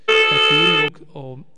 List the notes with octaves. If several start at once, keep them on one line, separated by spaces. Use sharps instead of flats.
A4